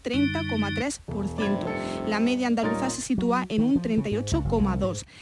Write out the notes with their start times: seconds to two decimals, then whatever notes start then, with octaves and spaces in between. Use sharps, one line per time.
0.14 F#2 D3 G3 D#4
1.08 E1
1.38 F1 G2 C3 D5 B5 G#6
1.67 A4 C#7
2.62 A#2 G3 C#4 D#4 F4 A#4 A6
3.18 F#3
3.58 D#3
3.76 F3
3.97 C#3
4.12 G#2
4.32 C#2
4.44 F#1
4.59 C2
4.83 G#2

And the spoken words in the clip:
30,3%. La media andaluza se sitúa en un 38,2%.